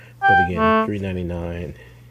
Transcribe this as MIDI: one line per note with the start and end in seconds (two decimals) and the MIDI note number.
0.23 0.43 79
0.54 0.81 57